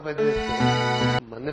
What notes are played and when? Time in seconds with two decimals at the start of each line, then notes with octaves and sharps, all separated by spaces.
0.18 A3 F#5 B5
0.60 B2
1.01 B2